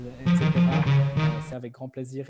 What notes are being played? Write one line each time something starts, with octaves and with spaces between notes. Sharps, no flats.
F3
D#3
F3
D#3
C#3
D#3